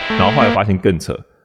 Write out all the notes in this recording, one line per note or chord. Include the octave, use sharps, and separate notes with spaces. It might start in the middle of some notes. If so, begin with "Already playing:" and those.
Already playing: G2 D#3 G#3 C4 E4
A3
A#3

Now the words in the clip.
然后后来发现更扯，